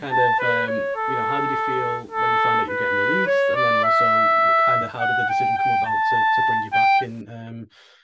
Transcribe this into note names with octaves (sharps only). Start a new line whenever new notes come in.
A5
B4
C#5
A4
A4
B4
C#5
D5
E5
F#5
G5
G5
A5
G5